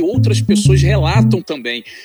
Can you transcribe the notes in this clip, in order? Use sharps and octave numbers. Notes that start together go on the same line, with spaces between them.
A2 C4
G#3
D#2 C#3
B2 A3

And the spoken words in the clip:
outras pessoas relatam também.